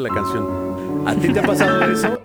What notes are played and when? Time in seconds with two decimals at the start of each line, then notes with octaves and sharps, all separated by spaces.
0.09 F#2 C6 E6
0.30 F#3
0.48 F#2
0.69 F#2
0.89 D3
1.08 D3
1.28 F#2
1.48 D3
1.63 A6
1.67 A3 E6 G6
1.87 A3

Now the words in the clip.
la canción. ¿A ti te ha pasado eso?